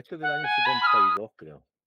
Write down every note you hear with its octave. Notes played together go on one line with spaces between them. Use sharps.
F#5
G#5
B5
F6
D#6